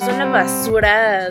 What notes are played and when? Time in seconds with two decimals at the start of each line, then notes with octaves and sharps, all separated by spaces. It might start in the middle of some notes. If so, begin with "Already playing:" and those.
Already playing: G3 F#5
0.24 C4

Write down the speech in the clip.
son la basura